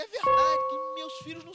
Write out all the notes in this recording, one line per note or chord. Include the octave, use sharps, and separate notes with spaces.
C5 C#6